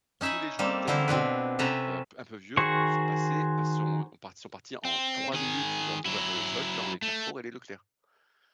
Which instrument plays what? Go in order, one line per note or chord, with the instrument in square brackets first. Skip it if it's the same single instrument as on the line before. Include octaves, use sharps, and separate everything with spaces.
[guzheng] C#4 D#4 E5 G#5 B5
G3 A#3 C4 A4
D3 E3 E4 F4 C5
B2 C4 D4 B4
C3 C#4 A4 B4 G5 A#5
[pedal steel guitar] D#3 F#4 G#4 C5 C#6
[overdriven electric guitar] C4
D#3 G#4
F#3 E4
A3